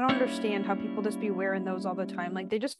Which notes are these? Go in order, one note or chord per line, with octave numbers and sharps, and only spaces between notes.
G3 A#3 C#4 D#4 E4 C#5